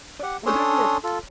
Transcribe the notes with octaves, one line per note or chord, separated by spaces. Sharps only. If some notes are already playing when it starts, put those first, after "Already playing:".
G4 F#5
C#4 D4 A4 C#5 C6 D#6
F4 A4